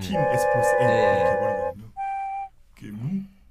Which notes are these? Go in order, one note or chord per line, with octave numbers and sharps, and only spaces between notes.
B4 C5 D5 G#5
G5